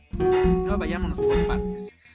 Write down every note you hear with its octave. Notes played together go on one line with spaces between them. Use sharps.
F3
D#3 F#4
F3
G#3
F#3
F3
G#4
F3
F#3